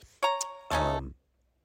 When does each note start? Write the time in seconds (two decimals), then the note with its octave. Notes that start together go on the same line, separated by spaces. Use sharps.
0.23 C#5 A#5
0.71 A3 C#4 D#4